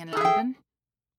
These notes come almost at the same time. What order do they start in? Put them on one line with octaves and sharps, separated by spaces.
A4 G#4 E5 G5